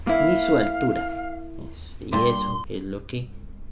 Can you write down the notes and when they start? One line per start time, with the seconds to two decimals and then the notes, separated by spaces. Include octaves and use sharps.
0.07 A#3 E4 F5
2.13 G2 A#2 C6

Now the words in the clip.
ni su altura. Y eso es lo que